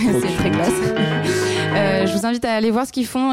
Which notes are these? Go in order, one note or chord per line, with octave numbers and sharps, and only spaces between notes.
F#3
E2
D#3
D#2
F#3
A3
D#3
G#2
F#3
G#2
D#3
G#2
A3
E4